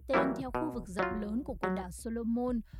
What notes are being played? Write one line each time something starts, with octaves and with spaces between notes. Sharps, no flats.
E3 F#3 G3 A#3 E4
B2
F#3 F4
F#3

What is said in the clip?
tên theo khu vực rộng lớn của quần đảo Solomon,